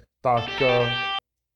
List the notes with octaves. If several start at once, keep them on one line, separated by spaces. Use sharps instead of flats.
A4
G4
A4
G4
G4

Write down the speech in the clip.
tak eh,